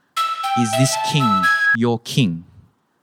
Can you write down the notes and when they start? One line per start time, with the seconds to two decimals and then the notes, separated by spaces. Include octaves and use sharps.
0.17 E6
0.43 G5
0.73 E5
0.92 A5
1.20 E6
1.43 G#6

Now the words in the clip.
is this king your king?